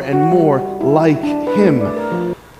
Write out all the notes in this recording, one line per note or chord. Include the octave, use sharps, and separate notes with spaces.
F#4
G3
E4
D4
B4
A3
D5
A#4
F3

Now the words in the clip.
and more like Him.